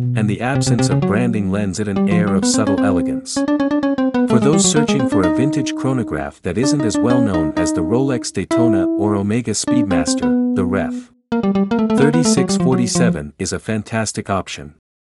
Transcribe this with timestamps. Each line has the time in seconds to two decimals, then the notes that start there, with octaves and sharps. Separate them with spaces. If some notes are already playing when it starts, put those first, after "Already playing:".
Already playing: B2
0.55 C3
0.67 C3
0.79 C3
0.91 C#3
1.02 F#3
1.96 G3
2.11 F3
2.27 G3
2.43 B3
2.54 C4
2.67 C#4
2.78 C4
3.37 C#4
3.48 D4
3.60 C#4
3.71 D4
3.83 C#4
3.98 C4
4.14 B3
4.30 A3
4.42 G#3
4.53 G3
4.64 F#3
4.76 A#3
4.88 G#3
4.99 C4
5.12 D4
5.23 D#4
6.63 D4
6.80 D#4
6.95 D4
7.10 C#4
7.34 D#4
7.57 D#4
8.51 E4
9.67 D4
9.91 C4
10.07 C4
10.22 B3
11.32 A#3
11.43 G3
11.55 G3
11.71 A#3
11.79 A3
11.90 A3
11.98 B3
12.02 A#3
12.14 B3
12.25 A3
12.37 F#3
12.49 G3
12.60 F3
12.72 F#3
12.95 F3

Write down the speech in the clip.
and the absence of branding lends it an air of subtle elegance. For those searching for a vintage chronograph that isn't as well known as the Rolex Daytona or Omega Speedmaster, the Ref. 3647 is a fantastic option.